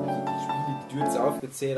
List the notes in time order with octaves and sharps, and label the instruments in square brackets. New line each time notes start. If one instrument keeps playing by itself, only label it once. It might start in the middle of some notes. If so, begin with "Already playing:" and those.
Already playing: [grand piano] C#3 F#3 A3 D4
G5
A5
A5
F3 A3 C#4 G#5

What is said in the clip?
so die Spiele, die du jetzt aufgezählt